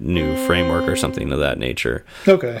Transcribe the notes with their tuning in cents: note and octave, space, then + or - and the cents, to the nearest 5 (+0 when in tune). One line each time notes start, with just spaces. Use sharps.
C4 +0 C5 +0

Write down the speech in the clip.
new framework or something of that nature Okay.